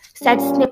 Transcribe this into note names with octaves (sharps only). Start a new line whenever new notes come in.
A#2 G3 C#4